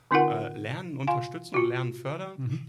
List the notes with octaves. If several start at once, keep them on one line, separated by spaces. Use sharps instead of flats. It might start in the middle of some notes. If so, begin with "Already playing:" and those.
D3 C4 D#4 F4 A#4 F#5
F4 F5 G#5 C6
F4 F#4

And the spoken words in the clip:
äh, Lernen unterstützen und Lernen fördern, mhm.